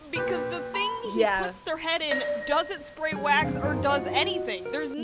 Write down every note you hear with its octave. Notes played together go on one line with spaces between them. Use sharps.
A#2 G4 B4
B5
D5
G3 G#4
E2 C3 E3 C4 D4 F5
G2 D#4 G4 A#4 C5 A5
F4 F#4 D#5 F#5
A#4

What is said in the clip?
Because the thing he Yeah. puts their head in doesn't spray wax or does anything. There's nothing.